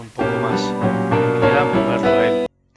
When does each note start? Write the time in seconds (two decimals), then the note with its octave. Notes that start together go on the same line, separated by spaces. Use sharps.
0.19 B2 A#3 C#4 G4
0.50 G3 B3 D4
0.81 A#2 F#3 C#4 G4
1.11 B2 A#3 D4 A#4
1.42 B2 A#3 D4 A#4 C#5
1.73 G3 C#4 E4
2.03 B3 E4 B4 E5